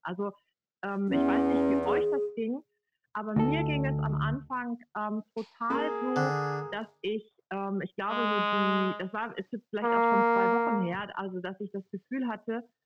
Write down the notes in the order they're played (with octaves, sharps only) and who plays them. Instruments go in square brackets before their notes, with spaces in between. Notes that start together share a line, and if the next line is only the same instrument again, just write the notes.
[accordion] E2 [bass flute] C#4
[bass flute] G#4
[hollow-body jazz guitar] D2 D#4 A4
[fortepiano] A#3 [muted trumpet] G#4
[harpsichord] D3
[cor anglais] G#3
[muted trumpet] A#3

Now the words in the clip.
Also ähm, ich weiß nicht, wie euch das ging, aber mir ging es am Anfang ähm, total so, dass ich, ähm, ich glaube, so die, das war, ist jetzt vielleicht auch schon zwei Wochen her, also dass ich das Gefühl hatte,